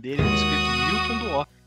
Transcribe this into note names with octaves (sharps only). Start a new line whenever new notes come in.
D#2 D#3 G#3 F#4 D#6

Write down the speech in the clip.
dele escrito Milton do O.